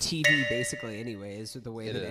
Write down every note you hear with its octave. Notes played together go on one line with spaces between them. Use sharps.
D5 A#6 B6 C#7 F7